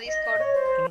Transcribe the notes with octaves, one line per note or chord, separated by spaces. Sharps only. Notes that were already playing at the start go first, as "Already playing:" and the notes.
D#5
D#5
C#5
C5